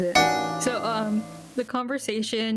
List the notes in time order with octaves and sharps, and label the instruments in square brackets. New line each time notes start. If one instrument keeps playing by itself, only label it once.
[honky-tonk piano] A1 A#4 F5 [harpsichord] D4 [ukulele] D#4 F#4 G#5 [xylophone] F#5